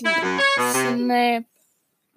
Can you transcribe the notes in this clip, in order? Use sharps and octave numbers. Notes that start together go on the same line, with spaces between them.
E4
F#2
C#5
B2
C3